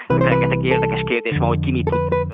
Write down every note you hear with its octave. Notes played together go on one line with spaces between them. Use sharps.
C2 C3 E3 B4
C5
B4
A4
F2 D3
A4
B4
B4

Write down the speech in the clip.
Ezek rengeteg érdekes kérdés van, hogy ki mit tud